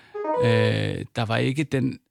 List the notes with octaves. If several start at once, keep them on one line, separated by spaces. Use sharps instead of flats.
G#4
D#4
B4